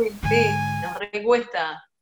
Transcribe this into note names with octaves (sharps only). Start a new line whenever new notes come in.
G#2 D3 G#5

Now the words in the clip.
sí, nos recuesta.